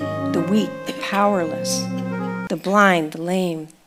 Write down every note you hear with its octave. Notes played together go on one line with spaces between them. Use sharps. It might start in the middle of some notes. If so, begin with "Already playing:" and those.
Already playing: G#2 D#3 F#3 C#4 D#5
C5
A#2 F#3 C4
C5
A#4
G#4
A#4